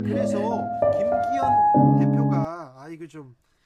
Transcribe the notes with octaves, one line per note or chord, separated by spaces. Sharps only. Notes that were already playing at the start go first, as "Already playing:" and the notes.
Already playing: A2 G#3 B3
C#5
D5
F5
D5
F5
G#5
C#3 G#3 D4